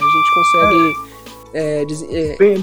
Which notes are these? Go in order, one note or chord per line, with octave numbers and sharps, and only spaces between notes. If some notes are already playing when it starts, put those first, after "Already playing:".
D6